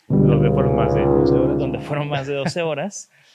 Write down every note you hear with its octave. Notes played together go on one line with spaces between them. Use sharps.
C#2 G#2 B2 D3 G3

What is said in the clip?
Donde fueron más de 12 horas. donde fueron más de 12 horas